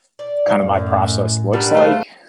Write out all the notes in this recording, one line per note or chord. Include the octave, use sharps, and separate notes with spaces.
D5
G#2 F#3 F5
F#2 A2
A#2 D#3 G3 B3 D4 G4 B4
C#3 A3 B4 C5 F5